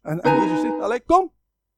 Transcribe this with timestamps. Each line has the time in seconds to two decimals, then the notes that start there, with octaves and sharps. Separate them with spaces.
0.24 D#4 B4 G#5 A#5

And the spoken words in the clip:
En, en Jezus zegt, allee, kom.